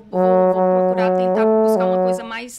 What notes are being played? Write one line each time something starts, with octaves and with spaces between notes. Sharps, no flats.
F#3
F#3
F#3
A3
F#3